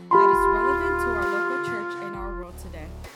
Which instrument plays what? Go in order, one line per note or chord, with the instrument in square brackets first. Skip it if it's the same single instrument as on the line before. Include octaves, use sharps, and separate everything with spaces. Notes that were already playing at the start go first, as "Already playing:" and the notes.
[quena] F4 [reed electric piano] G4 B5 C6